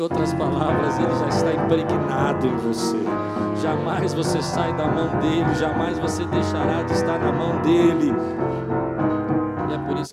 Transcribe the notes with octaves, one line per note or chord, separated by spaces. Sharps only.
F1 F2 C#3 E3
F1 F2 C#3 E3
E2 B2 G#3 C4 F4
E2 B2 G#3 C4 F4
A1 G2 D3 G3 B3
A1 G2 D3 G3 B3
F#1 F2 D3 F3 G#3
F#1 F2 D3 F3 G#3
A2 F#3 A#3
A2 F#3 A#3
G#2 F3 G#3
G#2 F3 G#3
G2 D3 F3 A#3
G2 D3 F3 A#3
G1 F2 C3
G1 F2 C3
E1 D#2 C#3 F3 G#3
E1 D#2 C#3 F3 G#3
D#2 D#3 G3 B3 D4
D#2 D#3 G3 B3 D4
F#2 D#3 G#3
F#2 D#3 G#3
E2 B2 G3
E2 B2 G3
F1 F2 C#3 F#3 A#3
F1 F2 C#3 F#3 A#3
A2 F#3 B3 E4
A2 F#3 B3 E4
C2 C3 F3 A3
C2 C3 F3 A3
G#2 D#3 G#3 B3
G#2 D#3 G#3 B3
D#2 C#3 F#3
C#3 F#3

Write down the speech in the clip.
outras palavras, Ele já está impregnado em você. Jamais você sai da mão dele, jamais você deixará de estar na mão dele. E é por isso